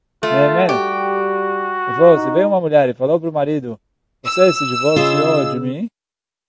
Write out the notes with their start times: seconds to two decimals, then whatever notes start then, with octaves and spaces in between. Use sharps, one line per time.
0.23 A3 F4
0.69 G3 F#4 G4
2.15 D#4
4.26 E6
4.96 C#3 F4 G#4 D#5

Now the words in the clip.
נאמנת. Ele falou, se veio uma mulher e falou para o marido, você se divorciou de mim,